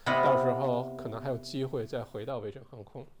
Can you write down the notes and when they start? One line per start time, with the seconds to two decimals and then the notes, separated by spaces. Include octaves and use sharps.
0.06 C3 B3 E4 F4 D#5 F#5